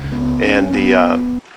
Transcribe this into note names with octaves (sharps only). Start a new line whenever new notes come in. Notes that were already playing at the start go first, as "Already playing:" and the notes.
Already playing: C#2 C#3
B3
C#4
C#4
B3